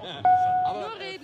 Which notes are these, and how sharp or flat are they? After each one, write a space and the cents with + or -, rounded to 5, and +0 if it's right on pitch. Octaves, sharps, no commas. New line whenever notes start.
F#5 -15